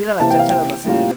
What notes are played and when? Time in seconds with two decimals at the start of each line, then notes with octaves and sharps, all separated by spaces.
0.20 C3 E3 A#3 E4 A5
0.30 G5
0.39 F5
0.50 G5
0.84 A2 G3 A#3 F4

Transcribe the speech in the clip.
ir a las chacharas va a ser